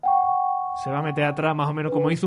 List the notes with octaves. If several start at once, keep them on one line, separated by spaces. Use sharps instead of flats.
F#5 G5 C#6
D4 B4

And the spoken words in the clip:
Se va a meter atrás más o menos como hizo